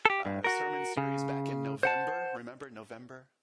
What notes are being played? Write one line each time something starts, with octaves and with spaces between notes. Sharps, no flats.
G4 A4
G2
F#4 A#4
C#3
C5 F#5 A5